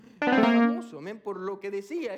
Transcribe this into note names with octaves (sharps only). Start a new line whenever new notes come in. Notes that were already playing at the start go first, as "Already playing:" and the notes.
D4
B3
C4
A3
A#3